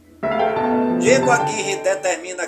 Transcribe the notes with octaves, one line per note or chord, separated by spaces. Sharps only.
D2 E5
F5
A3 G5
B2 A5
B2
F3
C3
D3 A5
D3 G5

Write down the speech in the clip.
Diego Aguirre determina